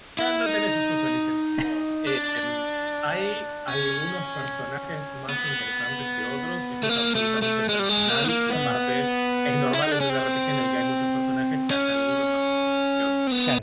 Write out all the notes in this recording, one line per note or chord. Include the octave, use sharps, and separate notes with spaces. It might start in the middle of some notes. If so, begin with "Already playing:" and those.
E4
D#4
D4
C#4
B3
A3
A#3
A3
A3
G#3
G3
G#3
A#3
B3
A#3
B3
E4
D#4
D4
C#4
C4
C#4
C4
B3